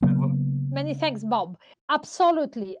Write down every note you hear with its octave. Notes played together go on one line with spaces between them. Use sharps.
C#3 F#3 A#3 B3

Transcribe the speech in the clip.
Manuela? Many thanks, Bob. Absolutely.